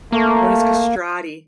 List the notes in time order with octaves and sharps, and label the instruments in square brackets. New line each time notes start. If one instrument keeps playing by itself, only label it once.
[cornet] A3 [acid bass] A#3